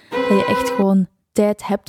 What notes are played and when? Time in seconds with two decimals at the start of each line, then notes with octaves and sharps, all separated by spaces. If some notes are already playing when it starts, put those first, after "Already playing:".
0.12 C4 B4